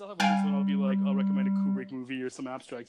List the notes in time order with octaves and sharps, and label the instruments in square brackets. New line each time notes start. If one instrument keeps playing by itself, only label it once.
[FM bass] G3 [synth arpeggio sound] F5 G5 G#5